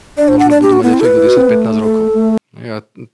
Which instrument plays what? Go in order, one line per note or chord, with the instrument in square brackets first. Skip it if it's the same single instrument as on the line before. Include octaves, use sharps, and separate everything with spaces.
[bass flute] D4 [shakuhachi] D5
[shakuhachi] C5
F#5
D5
G4
F#4
[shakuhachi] B3 [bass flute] E4
[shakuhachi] C4
A4
B4
[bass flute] E4
F#4
C4
A3
[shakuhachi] A4
[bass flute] A3